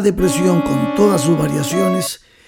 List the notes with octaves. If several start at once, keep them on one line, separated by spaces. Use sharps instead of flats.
C#4 D4
C#5 E5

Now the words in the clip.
depresión con todas sus variaciones